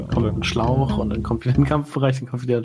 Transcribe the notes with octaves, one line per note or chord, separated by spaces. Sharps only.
C2 F2
D2 A#2
G1 C#2 G#3
C#2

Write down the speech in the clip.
und kommt dann, ein Schlauch und dann kommt wieder ein Kampfbereich, dann kommt wieder ein